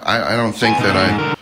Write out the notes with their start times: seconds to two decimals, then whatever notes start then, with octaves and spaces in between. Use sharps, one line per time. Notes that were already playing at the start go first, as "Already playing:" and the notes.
0.63 B3 G#5
0.78 B2 D#4
0.93 A3 F#4
1.05 G#2
1.19 D3 A#4